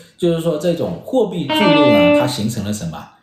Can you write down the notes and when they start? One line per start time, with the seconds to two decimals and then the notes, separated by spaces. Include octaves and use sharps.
1.50 D#4
1.61 D4
1.72 D4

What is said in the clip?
就是说这种货币注入呢，它形成了什么？